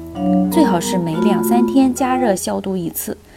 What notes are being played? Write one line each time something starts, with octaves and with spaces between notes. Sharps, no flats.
F#3 D4 C#5 F5
G3 B3 A#4 A#5
A3 F4 F#4 B5
F4 B4 G5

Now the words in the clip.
最好是每两三天加热消毒一次，